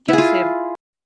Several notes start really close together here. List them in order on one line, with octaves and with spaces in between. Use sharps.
E4 G#4 F4